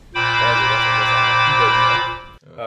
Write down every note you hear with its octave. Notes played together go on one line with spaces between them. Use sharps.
A#2 C5 G5 B5 D6